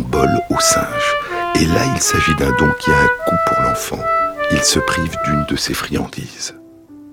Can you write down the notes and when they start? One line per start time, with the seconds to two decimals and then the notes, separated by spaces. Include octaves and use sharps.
0.14 F5
0.52 E5
0.90 D5
1.30 F4
1.68 F4
2.06 G#4
2.44 B4
2.84 B4
3.22 E5
3.99 E5
4.38 D5
4.76 C5
5.14 E5